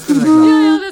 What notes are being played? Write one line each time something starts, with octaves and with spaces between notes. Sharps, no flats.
D4
C#4
A#3
D#4